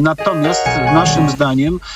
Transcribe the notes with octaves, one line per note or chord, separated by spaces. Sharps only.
G4 G#4 D#5
F#4 G4 A#4 C#5 F5 F#5
B1 G#5 C#7
G#3 F#5 G#5 C#6
D#3 G3
C4 C#4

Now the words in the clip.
Natomiast naszym zdaniem,